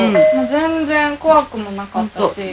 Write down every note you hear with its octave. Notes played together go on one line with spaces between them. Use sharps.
D#5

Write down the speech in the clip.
うんもう全然怖くもなかったし。